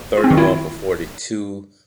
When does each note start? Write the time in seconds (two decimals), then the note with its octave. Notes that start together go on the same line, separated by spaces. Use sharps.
0.17 F4
0.24 C4
0.31 D#3
0.37 E4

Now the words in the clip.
31 for 42,